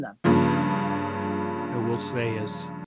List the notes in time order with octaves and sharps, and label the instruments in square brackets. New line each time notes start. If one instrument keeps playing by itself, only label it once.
[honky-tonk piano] G2 C#3 F3 A#3